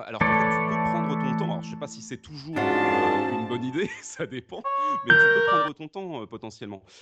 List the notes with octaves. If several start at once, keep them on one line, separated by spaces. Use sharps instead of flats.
E3 A3 A4 C#5 D5
G#2 C#4 D4 F4 F#4 F#5 A5
C#5
A#4 G6
D5